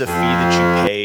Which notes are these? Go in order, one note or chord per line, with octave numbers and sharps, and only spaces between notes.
F2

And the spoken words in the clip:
a fee that you pay